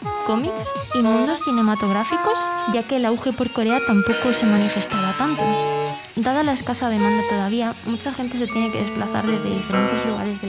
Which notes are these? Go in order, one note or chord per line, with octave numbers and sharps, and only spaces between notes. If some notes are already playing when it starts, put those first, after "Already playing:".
G#4
A3
C#5
D#5
A3
D4
D#6
C#6
C#6
F4
A#4 F6 D7 D#7
B3 D#4
D3 E6
A4 D#5 G#5
A#4
A3 D6 C#7
D#3 F6 F#7
B2 C4 A5 E6